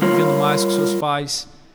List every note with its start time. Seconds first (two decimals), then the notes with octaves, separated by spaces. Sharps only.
0.02 G3 F4 A#4 C#5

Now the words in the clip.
vivendo mais com seus pais,